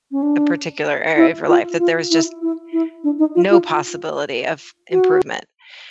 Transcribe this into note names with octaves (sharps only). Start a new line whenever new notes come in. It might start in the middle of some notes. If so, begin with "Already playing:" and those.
C#4
D4
E4
F4
F4
E4
E4
E4
D4
D#4
F4
F4
F#4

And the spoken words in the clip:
a particular area of your life, that there is just no possibility of improvement.